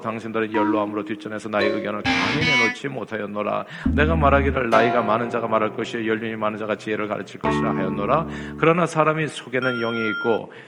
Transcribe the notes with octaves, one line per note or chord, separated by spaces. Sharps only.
D#4
F4 C#5 D5
A#3 C4 D4
B3
D#2 A3 C4
B2 F3 G3 C#4 F4
D2 A3 A#5
F6